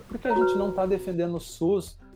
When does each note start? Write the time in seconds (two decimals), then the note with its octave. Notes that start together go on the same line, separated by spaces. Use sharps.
0.25 C#5
0.30 A#5
0.36 F#4
0.41 B4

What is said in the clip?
Porque a gente não está defendendo o SUS